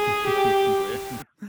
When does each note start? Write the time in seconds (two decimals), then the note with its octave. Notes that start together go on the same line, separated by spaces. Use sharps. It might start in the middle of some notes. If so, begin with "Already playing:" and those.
Already playing: G#4
0.27 G4